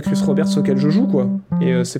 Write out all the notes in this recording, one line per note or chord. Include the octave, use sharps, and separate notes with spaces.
G3
F3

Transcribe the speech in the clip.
Chris Roberts auquel je joue, quoi. Et euh, c'est